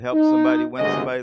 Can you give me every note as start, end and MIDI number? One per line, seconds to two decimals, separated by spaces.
0.13 0.64 63
0.79 1.02 31
0.79 1.02 38
0.79 1.02 56
0.79 1.02 75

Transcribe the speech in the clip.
help somebody win somebody